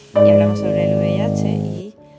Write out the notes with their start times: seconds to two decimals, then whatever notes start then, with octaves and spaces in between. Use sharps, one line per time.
0.15 G#2 D5
0.59 G#1